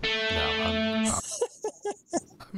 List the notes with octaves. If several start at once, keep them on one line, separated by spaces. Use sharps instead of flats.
A3